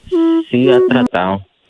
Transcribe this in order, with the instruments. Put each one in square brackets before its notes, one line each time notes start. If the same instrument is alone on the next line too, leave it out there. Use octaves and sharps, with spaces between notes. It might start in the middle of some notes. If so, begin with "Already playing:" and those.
[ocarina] F#4
E4
F#4
B3